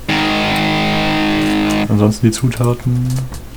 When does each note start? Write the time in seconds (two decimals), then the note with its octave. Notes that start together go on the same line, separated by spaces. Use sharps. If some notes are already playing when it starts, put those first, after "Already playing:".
0.09 G#2 D#3